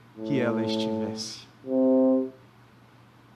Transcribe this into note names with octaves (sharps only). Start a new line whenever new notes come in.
A2
C3